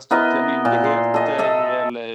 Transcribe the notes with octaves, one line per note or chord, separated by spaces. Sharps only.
B3 E4 A#4 D#5
A#2
C6
A4 D#5 G#5
A4 D#5 E5